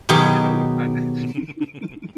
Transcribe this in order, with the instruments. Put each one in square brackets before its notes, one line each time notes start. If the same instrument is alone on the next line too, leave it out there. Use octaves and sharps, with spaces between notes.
[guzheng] B2 D#3 F#3 G4 G#4